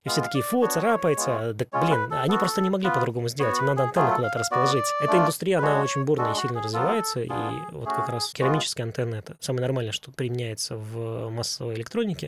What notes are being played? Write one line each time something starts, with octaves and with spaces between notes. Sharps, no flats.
G#3 B3 F4 F5
F5
D5
B3 D4 F#4 C#5
G#3 B3 F4
G#3 C#4 F4 C#5
B4
A4
B3 F#4 A4
B3 F4 B4
B3 F#4 C#5
B4
G#4
F#3 A3 F4 G#4
A4
F5
F5
B3 F#4 D5
A3 D4 F4
B4
G#3 D4 F#4 C#5
G#3 D4 F#4 A4
F#4
G#4
F#3 B3 F4 A4
B3 D4 F4 G#4
A3 C#4 F#4 G#4
G#3 B3 F4 F#4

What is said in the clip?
И все такие, фу, царапается, да, блин, они просто не могли по-другому сделать, им надо антенны куда-то расположить. Эта индустрия, она очень бурно и сильно развивается, и вот как раз керамические антенны это самое нормальное, что применяется в массовой электронике.